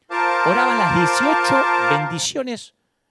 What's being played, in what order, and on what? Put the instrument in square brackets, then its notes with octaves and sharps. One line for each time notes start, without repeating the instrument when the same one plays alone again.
[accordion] F4 A#4 C5 F5 A5 D6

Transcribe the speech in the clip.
Oraban las 18 bendiciones